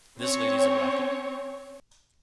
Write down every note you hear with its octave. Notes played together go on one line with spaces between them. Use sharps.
C4 C#4 C#5